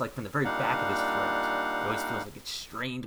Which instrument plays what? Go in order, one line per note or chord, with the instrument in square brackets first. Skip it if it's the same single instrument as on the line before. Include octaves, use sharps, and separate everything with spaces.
[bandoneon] A#2 G3 D4 D#4 F5 F#5